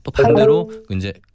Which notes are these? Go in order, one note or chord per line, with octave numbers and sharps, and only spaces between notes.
C#3
A#3
D3
G#3
A3